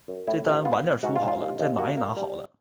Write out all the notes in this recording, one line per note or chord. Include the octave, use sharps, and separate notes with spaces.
F#2
A2 E4
A1
B3 F4
B3
G#2 F#4
F4
G#2
F4
D#2
D#2
A#3 F#4
A#3
G3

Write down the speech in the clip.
这单晚点出好了，再拿一拿好了。